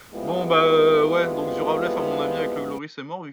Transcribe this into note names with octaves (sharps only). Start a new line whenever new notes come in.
F2 G3 G#3 B3 E4 F4